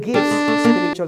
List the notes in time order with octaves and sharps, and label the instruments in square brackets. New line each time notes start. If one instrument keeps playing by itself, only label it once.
[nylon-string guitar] G3 [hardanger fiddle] D4
[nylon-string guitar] G#3
A3
A#3